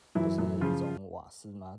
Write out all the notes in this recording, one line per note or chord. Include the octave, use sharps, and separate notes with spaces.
F#2 E3 E4
F#2
C#3 F3 F4